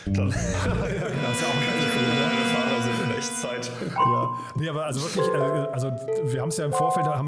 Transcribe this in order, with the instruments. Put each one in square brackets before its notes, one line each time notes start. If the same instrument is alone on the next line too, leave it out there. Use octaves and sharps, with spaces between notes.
[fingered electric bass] G2
A#1
F#2
A#1
[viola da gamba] A#3 B3 B4
[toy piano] G5 B5 C6
[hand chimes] G4 A4 B4 C5 C6 G#6
E5
A4
C5 F#5 C6